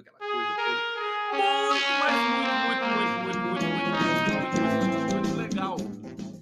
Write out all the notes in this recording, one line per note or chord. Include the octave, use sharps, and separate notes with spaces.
G#4
A#4
G#4
C#4
C#4
A#3
C4
A#3
A#3
C#4
D#4
C4